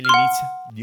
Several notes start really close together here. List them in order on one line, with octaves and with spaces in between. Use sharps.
F6 C6 F#5